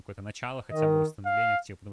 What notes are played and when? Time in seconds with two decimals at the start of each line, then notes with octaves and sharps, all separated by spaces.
0.71 D#3 D#5
1.25 F5